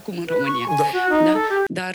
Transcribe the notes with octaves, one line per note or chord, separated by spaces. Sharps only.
B4
C#6
G#5
F#4
D#4
A4
G4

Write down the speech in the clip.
cum în România. Da. Da? Dar,